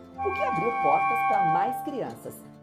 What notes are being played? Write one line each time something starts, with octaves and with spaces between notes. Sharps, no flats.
G5 C#6